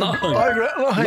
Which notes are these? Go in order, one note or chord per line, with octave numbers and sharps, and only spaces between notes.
G#6
B5
D5
F5
F#6